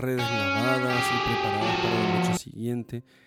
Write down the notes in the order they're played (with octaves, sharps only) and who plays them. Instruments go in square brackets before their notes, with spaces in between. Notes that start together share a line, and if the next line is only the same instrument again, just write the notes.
[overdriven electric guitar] C#4
G4 G#4
F3 F#4